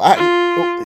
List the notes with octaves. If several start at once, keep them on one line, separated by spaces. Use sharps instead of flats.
F4